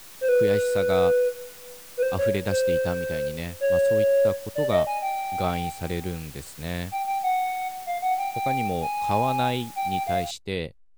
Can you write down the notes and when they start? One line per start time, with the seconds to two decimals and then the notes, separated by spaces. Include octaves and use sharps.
0.21 C5
0.29 B4
1.97 B4
2.03 C5
2.18 C#5
2.50 C5
3.60 C#5
4.55 D5
4.71 D#5
4.87 G#5
5.02 G5
6.92 G5
7.07 G5
7.23 F#5
7.86 F5
8.02 F#5
8.18 G5
8.34 G5
8.81 G#5
9.76 G5
9.91 G5
10.07 F5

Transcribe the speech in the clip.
悔しさが溢れ出していたみたいにね、まあそういったことが含意されるんですね。他にも、買わないに対して、